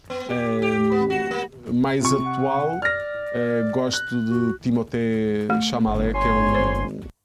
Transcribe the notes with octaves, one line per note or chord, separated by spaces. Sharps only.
B3
G4
G4
B3
F#4
A#3
C3 F4 C#6
F#5
D5 F6 A#6
F#6
F#4
A3
G1
C#5 G#5 C6
C5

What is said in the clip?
eh, mais atual. Eh, gosto de Timothée Chalamet, que é um